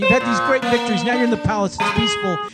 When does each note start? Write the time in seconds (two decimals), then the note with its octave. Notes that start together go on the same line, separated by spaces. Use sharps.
0.02 C5
0.20 A#2
0.62 A#3
1.13 D4
1.80 G3
1.96 G#4